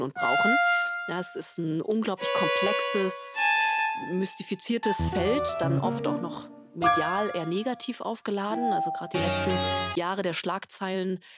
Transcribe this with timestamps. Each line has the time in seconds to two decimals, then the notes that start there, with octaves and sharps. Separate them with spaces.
0.18 F5
2.19 B4 C#5
3.35 G#5 A5
4.83 A5
4.99 E2
5.13 F#4
5.25 D5
5.49 E5
5.63 C#3
5.84 A#3
6.06 D4
6.82 F5 D6 G#6
8.50 E4 G5
9.15 F#2 D#3 F3 C#4 F#4
9.50 G#4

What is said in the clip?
und brauchen. Ja, es ist ein unglaublich komplexes, mystifiziertes Feld, dann oft auch noch medial eher negativ aufgeladen. Also gerade die letzten Jahre der Schlagzeilen